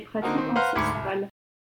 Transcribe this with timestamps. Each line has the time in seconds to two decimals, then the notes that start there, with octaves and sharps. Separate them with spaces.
0.22 D3 A#3 C4 D#4 F#4 A#4
0.36 D#3 C4
0.56 B4 C5 F5 F#5 A#5 F6
0.75 D2 G#2 B5 D6 G#6 C#7
0.95 C2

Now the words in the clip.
pratiques ancestrales.